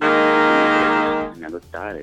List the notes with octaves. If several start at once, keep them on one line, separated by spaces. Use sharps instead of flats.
D#3 G#3 A#3